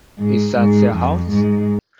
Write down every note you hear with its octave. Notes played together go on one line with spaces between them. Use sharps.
G#2
G#2
F2
G#2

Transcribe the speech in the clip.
Is that their house?